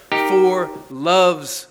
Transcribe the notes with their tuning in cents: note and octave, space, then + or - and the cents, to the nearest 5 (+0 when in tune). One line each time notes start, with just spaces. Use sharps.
D#4 +0 G4 +5 A#4 +0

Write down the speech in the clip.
for love's